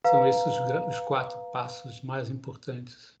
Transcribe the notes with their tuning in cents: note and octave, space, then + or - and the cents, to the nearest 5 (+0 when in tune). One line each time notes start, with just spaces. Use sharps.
B4 +0 F5 +5 A#5 +5